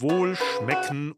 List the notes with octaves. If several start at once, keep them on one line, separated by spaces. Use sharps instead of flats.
B3 C#5
C#3 B4
C#3 F#4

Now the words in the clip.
wohl schmecken